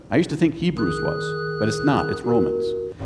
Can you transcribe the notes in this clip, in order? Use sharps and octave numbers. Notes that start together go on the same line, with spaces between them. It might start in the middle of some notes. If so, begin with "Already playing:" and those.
D#3 G#4 D#6 F#6
F#4 G4 A#4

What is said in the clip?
I used to think Hebrews was, but it's not, it's Romans.